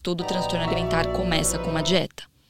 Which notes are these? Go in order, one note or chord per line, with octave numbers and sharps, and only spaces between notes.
A#1 B3 D#4 G4 D5 A#5
F#4 D5 E5 C#6
C3 E3 D#4 B4